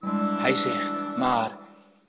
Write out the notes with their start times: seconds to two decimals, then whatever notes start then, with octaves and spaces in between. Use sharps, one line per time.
0.03 E3 G3 G#3 D4 E6